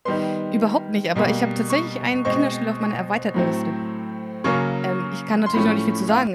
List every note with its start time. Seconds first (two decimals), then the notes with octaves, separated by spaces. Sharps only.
0.05 D#3 G3 B3 C6
1.15 B2 G3 A#3
1.70 C#6
2.25 B2 G#3 C4 C#6
3.34 A2 F#3 A3 C4
4.44 C#3 F#3 A#3 C#4 C#6
5.46 C6
5.54 A2 F3 A3 C#4 B5
6.09 F5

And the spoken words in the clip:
Überhaupt nicht, aber ich habe tatsächlich ein Kinderspiel auf meiner erweiterten Liste. Ähm, ich kann natürlich noch nicht viel zu sagen.